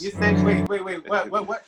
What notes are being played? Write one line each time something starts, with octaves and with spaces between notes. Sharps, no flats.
F#2 D3 E3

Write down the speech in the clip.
You said, wait, wait, wait, what, what, what?